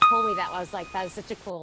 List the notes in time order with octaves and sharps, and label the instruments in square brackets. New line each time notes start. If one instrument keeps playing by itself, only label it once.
[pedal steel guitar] D#6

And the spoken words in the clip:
told me. That was like, that is such a cool